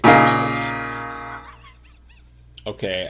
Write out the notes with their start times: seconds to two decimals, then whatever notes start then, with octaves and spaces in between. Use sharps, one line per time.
0.04 A#2 C#3 D#4 A#4 F5